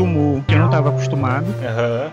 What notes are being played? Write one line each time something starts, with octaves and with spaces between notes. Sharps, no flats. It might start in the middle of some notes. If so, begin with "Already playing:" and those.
Already playing: G2
G#2
A#2
C3
G#2
A#2